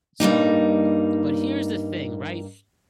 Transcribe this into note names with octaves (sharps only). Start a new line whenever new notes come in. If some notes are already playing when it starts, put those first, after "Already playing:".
G2 G3 A#3 D#4